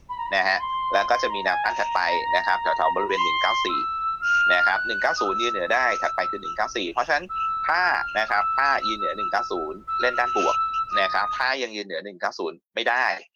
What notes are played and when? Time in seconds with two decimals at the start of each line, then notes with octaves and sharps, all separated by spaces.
0.09 B5
0.18 A#5
0.26 B5
0.60 C6
1.12 C6
1.30 A#5
1.46 G#5
1.64 A#5
3.08 B5
3.18 C6
3.69 E6
4.21 F6
4.72 F#6
5.17 D#6
5.23 E6
5.75 E6
7.30 E6
7.82 F6
8.29 D#6
8.32 E6
9.88 E6
10.01 F6
10.14 E6
10.91 D#6